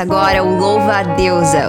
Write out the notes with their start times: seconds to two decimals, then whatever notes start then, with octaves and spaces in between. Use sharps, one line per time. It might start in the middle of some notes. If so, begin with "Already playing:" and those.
0.10 D#4
0.21 D#4
0.26 C#4
0.42 D#4
0.59 C#4
0.76 C#4
1.08 C#4
1.41 C#4